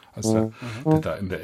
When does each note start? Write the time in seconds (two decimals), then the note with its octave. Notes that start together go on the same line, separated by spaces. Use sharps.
0.24 A2
0.86 D#3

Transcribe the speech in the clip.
als der, mhm. der da in der